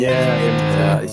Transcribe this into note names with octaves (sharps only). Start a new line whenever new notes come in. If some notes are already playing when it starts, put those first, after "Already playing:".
D#3 C5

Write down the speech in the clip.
Ja, Ja, ganz ja, genau.